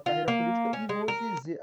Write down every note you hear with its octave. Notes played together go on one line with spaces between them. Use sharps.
F4
A#3
C#4
G#3
A#4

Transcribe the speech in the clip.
carreira política e vou dizer